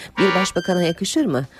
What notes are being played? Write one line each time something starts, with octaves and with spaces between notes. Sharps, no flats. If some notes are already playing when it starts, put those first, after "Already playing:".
G4 A#4 B4 C#5 D5
G6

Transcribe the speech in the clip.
Bir başbakana yakışır mı?